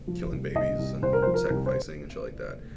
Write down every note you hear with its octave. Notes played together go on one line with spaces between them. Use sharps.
F3
C2
C2 D#5
C2
C2 C5
A#4
C5
F3
A#4
C2
C5